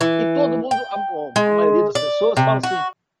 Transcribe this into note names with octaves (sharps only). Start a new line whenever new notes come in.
E3
G5
G#3
D5
C3
F#4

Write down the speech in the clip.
e todo mundo, a, a maioria das pessoas, fala assim: